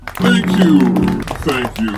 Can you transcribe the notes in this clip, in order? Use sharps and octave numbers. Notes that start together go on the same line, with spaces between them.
D#2 F#3
C#3 F3 F#3 A3
D#2
C#3 F3 A3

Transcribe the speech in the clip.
Thank you. Thank you.